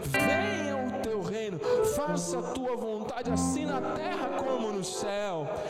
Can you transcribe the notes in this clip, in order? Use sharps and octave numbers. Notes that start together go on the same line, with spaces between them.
G2 C#3 G#3 C4 D4 G4 D5 E5
B4
A4
D5
F3
F4
F2 C4
C3 G#3 B3 D#4
G#3 D4
F#3 C4 C#4 F4
G3 A3 E4 F#4 A4 D5
F#4
F4 G4 A4 B4 C5